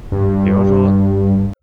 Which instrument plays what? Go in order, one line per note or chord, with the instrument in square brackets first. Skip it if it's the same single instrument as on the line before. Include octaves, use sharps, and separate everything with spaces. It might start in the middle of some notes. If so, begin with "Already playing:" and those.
[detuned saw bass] G2